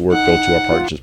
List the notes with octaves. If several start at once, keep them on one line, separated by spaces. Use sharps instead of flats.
D#4 F#5
F4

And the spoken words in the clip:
work, go to our partnerships